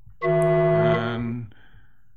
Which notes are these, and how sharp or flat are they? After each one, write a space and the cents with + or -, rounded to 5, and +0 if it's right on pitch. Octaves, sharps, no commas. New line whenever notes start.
D#3 +30 F#4 -30 E5 +20